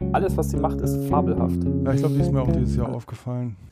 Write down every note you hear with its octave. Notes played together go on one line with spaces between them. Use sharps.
C#2 F#3
C#2
C#3
C#3
F2 F#3
F2
C#3
C#3
C#2 F3
C#2 E3